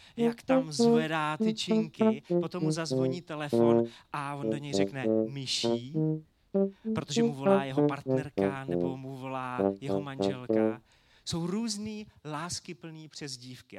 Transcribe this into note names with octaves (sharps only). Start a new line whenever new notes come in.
A#3
C4
A#3
A3
A3
A3
F3
D#3
C3
A#2
A2
G2
A2
A#2
D#3
G3
A3
A#3
G3
D3
C3
G2
F2
G2
G2
G2
A2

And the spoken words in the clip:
jak tam zvedá ty činky, potom mu zazvoní telefon a on do něj řekne myší, protože mu volá jeho partnerka nebo mu volá jeho manželka. Jsou různý láskyplný přezdívky.